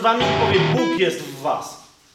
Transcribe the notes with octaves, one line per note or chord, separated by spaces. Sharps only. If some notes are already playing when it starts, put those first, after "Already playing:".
F#2 D3 F#3 G4 E5 G#5
D#3 F4 G4
E4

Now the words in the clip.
wami i powie, Bóg jest w was.